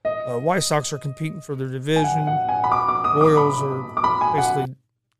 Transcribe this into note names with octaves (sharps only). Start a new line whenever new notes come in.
D#5
G#5
F#5
F#5
G#5
B5
D6
D6
D#6
D6
B5
D6
B5
G#5
F#5